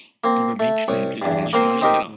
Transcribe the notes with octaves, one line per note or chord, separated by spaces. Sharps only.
A#3 C4
A3
C2 C#5
E2 G2
A#3 C4 A#4 C5
C4 D#4 G4 A#4